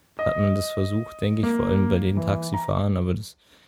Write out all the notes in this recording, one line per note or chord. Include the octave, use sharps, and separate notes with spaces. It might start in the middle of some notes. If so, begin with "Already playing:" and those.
D#5
A#3
E3
A#5